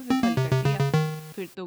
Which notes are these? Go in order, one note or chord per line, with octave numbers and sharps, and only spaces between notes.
C4
A#3
C3
C3
C#3
C#3
D#3